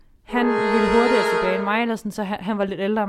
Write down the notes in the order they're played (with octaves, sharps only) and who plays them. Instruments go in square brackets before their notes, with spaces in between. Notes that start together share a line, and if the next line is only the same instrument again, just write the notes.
[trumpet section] G#3 A3 G#4 A#4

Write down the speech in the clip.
han ville hurtigere tilbage end mig, eller sådan, så han, han var lidt ældre end